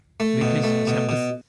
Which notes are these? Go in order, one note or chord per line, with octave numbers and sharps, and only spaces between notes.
A3
B2
A3
B2
B2